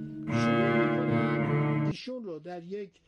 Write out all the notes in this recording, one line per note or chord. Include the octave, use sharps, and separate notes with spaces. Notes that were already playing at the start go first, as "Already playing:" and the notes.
Already playing: D3 A3 D#4
A#2 D3
A3 D#4
A#2 D3
D3 A3 D#4